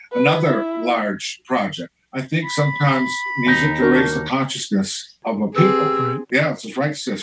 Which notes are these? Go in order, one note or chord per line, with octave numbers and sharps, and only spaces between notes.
B4
E4
B5
D#2 D#4
D4 F#4 A#4
C4 G4 G#4 B4 E6